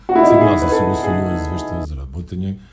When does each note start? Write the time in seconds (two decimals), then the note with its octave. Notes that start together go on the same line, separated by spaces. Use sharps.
0.09 F#4
0.15 E4
0.23 D#4
0.30 E4
0.41 G#4
0.62 B4
0.72 A4
1.03 G#4